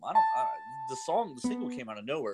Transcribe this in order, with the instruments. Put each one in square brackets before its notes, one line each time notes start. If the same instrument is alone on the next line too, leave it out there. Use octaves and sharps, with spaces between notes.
[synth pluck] A5
B3